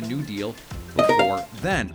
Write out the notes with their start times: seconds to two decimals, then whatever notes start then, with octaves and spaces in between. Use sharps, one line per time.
0.99 D#5
1.09 A#4
1.19 F5